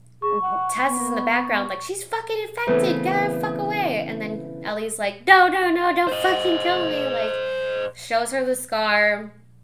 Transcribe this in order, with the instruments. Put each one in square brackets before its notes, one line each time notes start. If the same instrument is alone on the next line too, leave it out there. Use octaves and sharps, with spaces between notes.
[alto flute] G#4 [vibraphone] C#6
[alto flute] F#5
B3
[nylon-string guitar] C#3 E3 A3 B3 C4 A#4
[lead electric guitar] C5 D#5